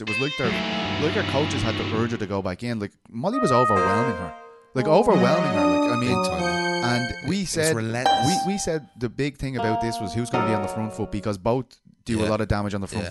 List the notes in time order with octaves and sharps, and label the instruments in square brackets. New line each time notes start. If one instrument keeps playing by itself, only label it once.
[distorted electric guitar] C5
[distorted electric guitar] D#2 E3 [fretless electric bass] F#3 A3 [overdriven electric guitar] F#4 E5
[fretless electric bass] G2
[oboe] D#5
[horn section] A#3 A#4 C5
[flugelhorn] G#3
[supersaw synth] F#3 D#5
[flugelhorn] D4 [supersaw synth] D#6
[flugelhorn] F#3
[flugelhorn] F3 [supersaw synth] G6 C#7
[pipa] G5
[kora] A#3
F#3 A4 A#4 D#5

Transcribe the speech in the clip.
It was like their like her coaches had to urge her to go back in. Like Molly was overwhelming her, like overwhelming her. Like I mean, Big time, man. And we said relentless. we we said the big thing about this was who's going to be on the front foot because both do a lot of damage on the front Yeah.